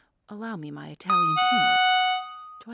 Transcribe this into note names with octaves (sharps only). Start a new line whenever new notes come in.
D#6
F#5